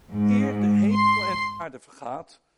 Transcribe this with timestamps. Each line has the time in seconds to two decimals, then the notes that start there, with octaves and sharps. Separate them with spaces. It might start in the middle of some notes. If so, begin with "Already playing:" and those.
0.11 G#2
0.92 C6